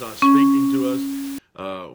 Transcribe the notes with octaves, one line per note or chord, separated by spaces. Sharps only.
C#4